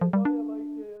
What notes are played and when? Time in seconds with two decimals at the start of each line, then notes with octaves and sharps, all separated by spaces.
0.01 F3
0.13 G3
0.25 D4